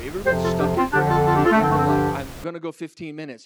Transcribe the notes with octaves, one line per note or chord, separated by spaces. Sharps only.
F2 C3 F3 G4 C5
F4 A4
D4 G4
C4 F4
F2 D3 F3 D4 G4
F4 A4
F4 A4
D4 G4
F4 A4
A3
G2 D3 F3 C4
A3
C4
D4 G4